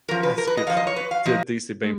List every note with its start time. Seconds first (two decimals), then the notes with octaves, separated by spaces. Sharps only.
0.08 F#2 F3 A#4
0.23 B4
0.38 A#4
0.47 B4
0.57 D#5
0.67 F#2 F3 F5
0.77 D#5
0.87 C#5
0.96 B4
1.11 F5
1.25 A#2 F3 D#5